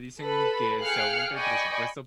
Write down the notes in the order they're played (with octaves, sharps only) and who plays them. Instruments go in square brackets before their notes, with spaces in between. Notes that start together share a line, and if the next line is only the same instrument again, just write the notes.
[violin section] A4 B4 B5
G#4 F5 G5 F6 F#6 C#7
D5 D#5 G5 G#5 B5 C#6